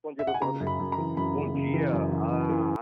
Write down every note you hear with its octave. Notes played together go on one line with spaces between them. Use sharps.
E5
F#5
G#5
C#3 A#5
F#2
B5
F#2
A#5
E3
F#2 B5
C#3
C#3
E3
F#2
E3
E3
E3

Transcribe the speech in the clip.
Bom dia, doutor Rodrigo. Bom dia. Ah,